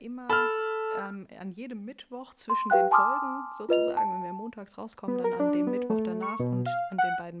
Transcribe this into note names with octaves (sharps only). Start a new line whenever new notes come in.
A4 B5 F6
C6
G4 B4 F5 G5 F#6
G#5 A5 C6 D6 D#6 F6
F4 B4 D#5 F7
A5
B3
A#4
D4
B3
A3
C#6
B2
F5
F#5